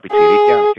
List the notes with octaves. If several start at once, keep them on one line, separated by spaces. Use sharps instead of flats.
G#4